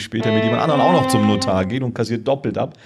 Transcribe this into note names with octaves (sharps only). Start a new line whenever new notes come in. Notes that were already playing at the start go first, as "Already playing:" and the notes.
A3
C4